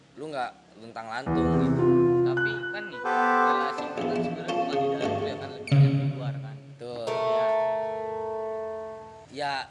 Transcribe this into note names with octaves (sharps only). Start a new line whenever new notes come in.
E2
C3
F4
F#6
B4
B3 G4 A4 B4 C5
D4
A#1 E2
E4
C#4 F4 A4
C#3
D2 G2 D3 A3
C#3 C#7
A3 A#4